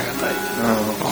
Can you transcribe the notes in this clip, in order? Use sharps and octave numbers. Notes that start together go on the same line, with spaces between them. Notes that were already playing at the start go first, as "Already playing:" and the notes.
C#4 E4 F#4 G#4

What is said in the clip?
うん。